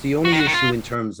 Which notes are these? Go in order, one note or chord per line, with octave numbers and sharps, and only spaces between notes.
F#4
D#3
F#4
D#3
F4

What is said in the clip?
the only issue in terms